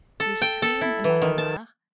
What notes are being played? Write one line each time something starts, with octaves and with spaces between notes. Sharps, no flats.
A4
G5
A4
E4
E3
D#3
A5